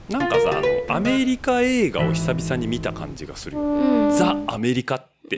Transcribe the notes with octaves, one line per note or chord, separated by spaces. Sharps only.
F4
A#4
G3
B4
D#2
G#3
G#1 E3 B4 E5 A#6 B6
D4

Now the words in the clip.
なんかさ、あの、アメリカ映画を久々に見た感じがするよね。うん。ザ・アメリカって。